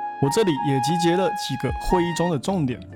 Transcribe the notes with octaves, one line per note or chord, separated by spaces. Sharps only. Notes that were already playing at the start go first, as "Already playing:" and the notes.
Already playing: G#5
A#5
G#5
A#5